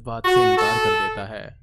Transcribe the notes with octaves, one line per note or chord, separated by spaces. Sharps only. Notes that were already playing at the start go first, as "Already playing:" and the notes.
F#4
A4